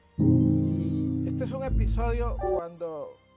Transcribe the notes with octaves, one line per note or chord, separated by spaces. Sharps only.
F#2 B2 D#3 G#3 C4 D#4
G#1 C#2 A2
F#4 D5 G5